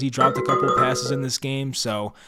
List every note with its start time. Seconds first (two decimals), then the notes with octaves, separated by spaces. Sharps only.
0.21 B4 E6
0.36 F#4
0.49 F#4 D#6
0.63 B4
0.68 D#6
0.77 F#4 E6
0.92 B4
1.06 B4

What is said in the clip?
He dropped a couple passes in this game, so